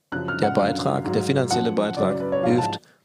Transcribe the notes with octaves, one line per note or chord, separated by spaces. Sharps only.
F#2 C#3 F3 F#6
F6
F#5
F#2 D3 F#3 F5
G#2 F#3
F#2 F3 F#5
F#2 C#3 F#3 D5
D5
B4
C#5
G#2 F3 F5
A5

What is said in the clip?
der Beitrag, der finanzielle Beitrag hilft,